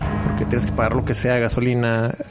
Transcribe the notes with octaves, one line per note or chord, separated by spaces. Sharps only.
G#1 D2 G2 G#3